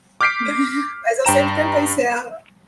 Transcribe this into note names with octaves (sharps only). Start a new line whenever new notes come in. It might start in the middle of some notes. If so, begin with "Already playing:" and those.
D6 F6 G6 B6 C7 D7
G2 G5 A#5 E7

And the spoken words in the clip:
Mas eu sempre tentei ser a,